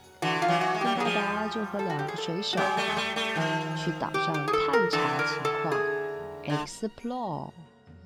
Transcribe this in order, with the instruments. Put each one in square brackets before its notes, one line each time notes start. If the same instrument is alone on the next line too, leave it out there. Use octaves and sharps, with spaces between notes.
[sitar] D3 E3 [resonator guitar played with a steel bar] F#4
[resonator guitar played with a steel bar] F4
[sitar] E3 F#3
[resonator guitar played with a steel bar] F#4
[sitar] G#3
[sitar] G3 [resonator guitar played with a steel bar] G4
[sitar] F#3
[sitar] F3 G3 [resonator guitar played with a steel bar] G#4
[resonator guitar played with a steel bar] A4
F#4
G4
G#4
A4
F#4
[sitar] F#3 G#3 [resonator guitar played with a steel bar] G4
[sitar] G3 A3
G#3
G3 A3
G3 A3
D#3 F3
[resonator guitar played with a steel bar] G4
G4
G#4
A4
A#4
[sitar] D3 E3 [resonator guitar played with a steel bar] A4
[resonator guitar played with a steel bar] A#4
A4
G#4
[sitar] D3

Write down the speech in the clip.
辛巴达就和两个水手去岛上探查情况，explore。